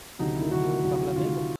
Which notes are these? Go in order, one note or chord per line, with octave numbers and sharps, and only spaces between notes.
D2 C3 D#3 F#3 D#4
E4
D2 C3 D#3 F#3 F#4
D2 C3 D#3 F#3
D2 C3 D#3 F#3 F4